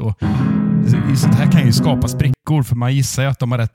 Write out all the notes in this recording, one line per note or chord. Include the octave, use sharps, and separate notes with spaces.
E2 G#2 C3 D#3
C3 E3 G#3
A1 G2
A2 E3 G#3 A#3
C#3 F3 F#3 A#3
C3 B3